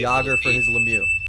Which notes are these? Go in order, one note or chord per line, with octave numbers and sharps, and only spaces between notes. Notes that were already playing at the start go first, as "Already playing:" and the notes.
E7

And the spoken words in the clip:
Jagr for his Lemieux.